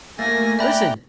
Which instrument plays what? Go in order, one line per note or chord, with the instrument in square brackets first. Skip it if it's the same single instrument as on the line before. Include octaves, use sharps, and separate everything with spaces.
[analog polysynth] A3 A#3 [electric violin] G#5 A#6 [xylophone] A6
[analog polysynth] D5 A#5 [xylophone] E5 B5 F#6 [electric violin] G5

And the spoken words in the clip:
Listen,